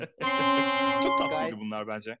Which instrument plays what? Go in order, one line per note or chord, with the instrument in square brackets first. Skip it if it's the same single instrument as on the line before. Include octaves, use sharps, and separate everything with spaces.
[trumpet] C4 [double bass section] C#4 [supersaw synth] C6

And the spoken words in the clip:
çok tatlıydı gayet, bunlar bence.